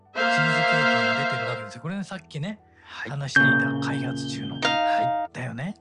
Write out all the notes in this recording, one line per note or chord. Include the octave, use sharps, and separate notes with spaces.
A#3 C5 E5 F5
A#2 C#3 G6
D#4 F5